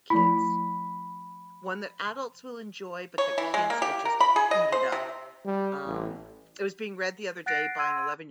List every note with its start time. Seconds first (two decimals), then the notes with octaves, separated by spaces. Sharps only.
0.10 F3 A3 E4 B5
3.18 C#5
3.38 E3
3.54 G#3
3.70 A#3
3.82 G4
4.05 A#4
4.20 B5
4.36 G#4
4.51 D#5
4.72 C5
4.92 C3
5.45 G3
5.85 A1
7.46 F#5 F#6 A6 A#6 C7 D7
7.77 F#5 C6 E6 G#6 D#7